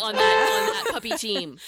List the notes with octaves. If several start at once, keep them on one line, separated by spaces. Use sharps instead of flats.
A4 C5